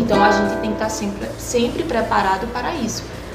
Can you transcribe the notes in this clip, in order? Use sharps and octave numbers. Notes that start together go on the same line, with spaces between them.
D4 E4 G4 B4